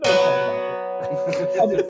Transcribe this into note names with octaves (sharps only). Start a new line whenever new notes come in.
F#3 B3 F#4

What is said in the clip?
no one cared about it.